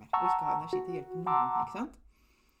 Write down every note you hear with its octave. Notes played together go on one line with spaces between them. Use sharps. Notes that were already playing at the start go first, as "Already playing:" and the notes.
F#5 A5 A#5 C#6 E6
F#4
F#5 A5 A#5 C6 D6 E6